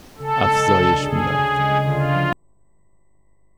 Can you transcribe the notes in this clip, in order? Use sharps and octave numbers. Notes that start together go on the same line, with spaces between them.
C#3 A4
G#3
D2
D2 G#4
C#3
G#3
D3 F4
F3